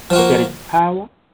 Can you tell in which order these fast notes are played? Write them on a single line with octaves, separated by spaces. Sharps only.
F3 F4 F#4 A#3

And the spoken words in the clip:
there is power,